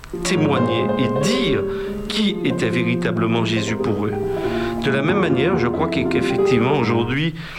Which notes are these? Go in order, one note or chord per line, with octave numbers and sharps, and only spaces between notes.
F3
C#5
G#2
A#2 C5
G#3
C5
G#3
C5
G3 C#5
G3
G3
G#3
G#3
F3
F3 C5
F3
F3
E3
G#3
C3 C5
A#4
G#2 G#4
G#2
G4
E3
E4
A#2 F4
A#2
E4
G#3
E2 F4
E2 F4
E2 F4
F2 E4
C3
F4
G3
G4
G3 G#4
G3
A#4
G#2